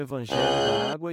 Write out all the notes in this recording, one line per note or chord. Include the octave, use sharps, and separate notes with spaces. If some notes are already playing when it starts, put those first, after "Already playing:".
C#2 G#4 F#6 G6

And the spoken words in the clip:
Evangelho da Água